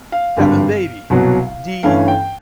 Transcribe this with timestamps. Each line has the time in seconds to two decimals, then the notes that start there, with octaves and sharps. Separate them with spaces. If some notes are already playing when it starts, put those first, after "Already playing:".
0.12 F5
0.37 G#1 G2 D3 G3
1.10 C2 B2 F#3
1.83 G1 G2 E3 A3 C#4 F5
2.08 G5